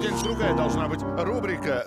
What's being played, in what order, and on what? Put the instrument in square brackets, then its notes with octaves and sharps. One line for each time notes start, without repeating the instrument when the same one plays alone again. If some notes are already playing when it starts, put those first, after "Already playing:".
Already playing: [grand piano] C2 C3 E3 A#3 F4
C2
C3 E3 A#3 F4
G2
G3 C#4
G2
G3 C#4